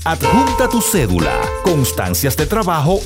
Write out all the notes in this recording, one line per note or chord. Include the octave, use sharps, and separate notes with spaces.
A4 A#4 C5
A4 C5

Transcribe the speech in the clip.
Adjunta tu cédula, constancias de trabajo